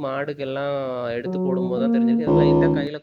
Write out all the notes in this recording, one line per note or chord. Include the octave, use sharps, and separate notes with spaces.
F#3
A#3
C#2 D#3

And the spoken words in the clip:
மாடுக்கெல்லாம் எடுத்து போடும்போது தான் தெரிஞ்சிருக்கு. ஏதோ லைட்டாக கையில